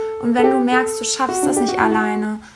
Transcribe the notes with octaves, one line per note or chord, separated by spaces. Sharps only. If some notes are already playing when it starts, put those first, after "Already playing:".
Already playing: A4
A4
G4
A4
F#4
D4
G4
F#4
E4
F#4